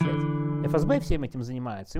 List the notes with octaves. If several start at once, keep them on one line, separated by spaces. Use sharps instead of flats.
D3 E3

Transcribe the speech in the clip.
сказать, ФСБ всем этим занимается,